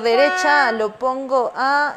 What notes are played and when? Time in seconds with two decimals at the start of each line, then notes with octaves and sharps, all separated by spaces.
0.12 F#4